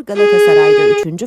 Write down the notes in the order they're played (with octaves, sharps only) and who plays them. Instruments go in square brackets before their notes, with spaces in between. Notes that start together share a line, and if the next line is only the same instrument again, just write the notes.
[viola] G#4